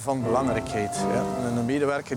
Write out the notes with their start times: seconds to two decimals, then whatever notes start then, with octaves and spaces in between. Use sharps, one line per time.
0.20 C3 F3 A3 C4 E5
0.45 E5
0.69 F5
0.94 D3 G3 B3 D#4 F5
1.31 E5